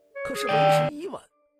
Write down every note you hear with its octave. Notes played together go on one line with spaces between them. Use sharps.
C#5
G#4
D#3 D5 G5